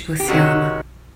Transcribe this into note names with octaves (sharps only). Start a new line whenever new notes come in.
G4
C3 D#3 G#3 C#4 F#4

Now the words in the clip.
que você ama.